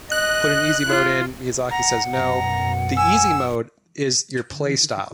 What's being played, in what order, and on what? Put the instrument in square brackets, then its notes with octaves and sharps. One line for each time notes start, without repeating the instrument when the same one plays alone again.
[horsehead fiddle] D#5 [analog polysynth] F#6
[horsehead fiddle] F4
[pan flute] F#5 [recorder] A#5
[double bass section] F#2 B2 [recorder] A#5
[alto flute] G#5 [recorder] E6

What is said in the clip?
Put an easy mode in. Miyazaki says no. The easy mode is your play style.